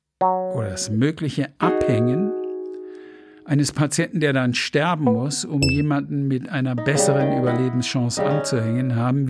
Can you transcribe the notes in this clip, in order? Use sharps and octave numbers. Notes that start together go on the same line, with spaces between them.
F#3
D#4 F#4 G#4
B3
E2 E7
D#4
C#3 G3
D#3 G5
E4 D#5 F#5
C#3 G3 D#4
C#4 D#4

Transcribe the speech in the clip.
oder das mögliche Abhängen eines Patienten, der dann sterben muss, um jemanden mit einer besseren Überlebenschance anzuhängen, haben